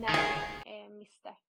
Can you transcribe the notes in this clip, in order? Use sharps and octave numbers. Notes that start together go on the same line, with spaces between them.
D#3
G#4